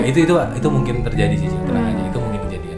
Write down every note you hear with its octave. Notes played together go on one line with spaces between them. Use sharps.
G#5 D6 F#6
G#3 F4
E3 F#4 C7
D#3 F#3 F#5 B6
G3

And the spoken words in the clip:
itu itu itu mungkin terjadi sih, Cil. tenang aja. Itu mungkin kejadian.